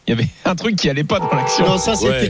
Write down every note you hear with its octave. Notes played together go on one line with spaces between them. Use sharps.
E3 G4 A4 A#4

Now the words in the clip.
Il y avait un truc qui allait pas dans l'action. Non, ça, c'était Ouais.